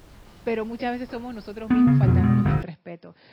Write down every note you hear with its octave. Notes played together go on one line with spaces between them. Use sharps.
B3
C#3
F2 B2
B2 G#3
G1 D2 A#2